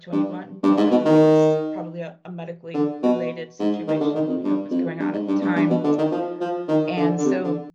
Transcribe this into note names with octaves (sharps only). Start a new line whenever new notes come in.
G2
G2
G#2
B2
D#3
D3
B2
G#2
D#3
D3
D#3
F2
G2
F2
G2
G#2
G2
G2
G2
B2
D3
D#3
F3
F3
D#3
D3
D3
C3
D3